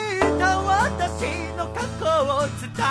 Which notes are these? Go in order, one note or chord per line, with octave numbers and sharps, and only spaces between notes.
E2 A2 D3